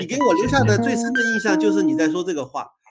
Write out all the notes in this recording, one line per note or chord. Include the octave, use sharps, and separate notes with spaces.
B5
G#1
A2
A#3
G6
D#4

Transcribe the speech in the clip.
你给我留下的最深的印象就是你在说这个话。